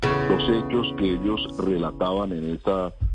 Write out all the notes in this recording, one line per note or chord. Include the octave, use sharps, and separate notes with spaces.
E2 C#3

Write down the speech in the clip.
los hechos que ellos relataban en esa